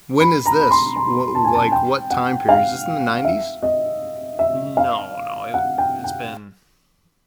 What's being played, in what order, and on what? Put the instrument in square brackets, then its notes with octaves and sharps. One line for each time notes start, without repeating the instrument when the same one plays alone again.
[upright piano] B5
A#5
B5
C6
A#5
A5
G#5
A5
G5
F#5
F5
E5
D#5
E5
F5
F#5
G5
G5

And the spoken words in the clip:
When is this? Wh- like what time period? Is this in the nineties? no, no. It it's been